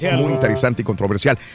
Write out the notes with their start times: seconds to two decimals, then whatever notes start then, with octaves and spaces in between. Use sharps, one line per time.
0.04 C#3
0.14 C3